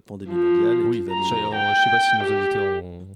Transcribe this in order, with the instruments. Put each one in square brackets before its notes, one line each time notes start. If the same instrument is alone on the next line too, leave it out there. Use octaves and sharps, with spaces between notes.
[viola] F3
A#5
G5
G4